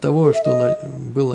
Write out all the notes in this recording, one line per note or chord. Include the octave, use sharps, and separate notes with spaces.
A4
E5
D#5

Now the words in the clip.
того, что на, было